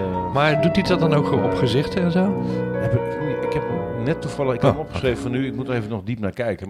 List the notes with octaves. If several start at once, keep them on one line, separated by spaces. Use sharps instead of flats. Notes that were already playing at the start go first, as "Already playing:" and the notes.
Already playing: B1 A#2 G#3 A#5
A#5
E5
G#1 F#2 C#3 F#3 B4
A#4
B4
A#4
A#4
B4
B4
B1 B2 F#3 A#4
B4
C#5
A#4
B4
B4
A#4
A#1 A#2 G#3 B4
B4
B4
C#2 C#3 G#3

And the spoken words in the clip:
eh, maar Flim. doet hij dat dan ook op gezichten en zo? Heb ik, ik, heb ik net toevallig... Ik heb Oh, hem opgeschreven van nu. Ik moet er even nog diep naar kijken.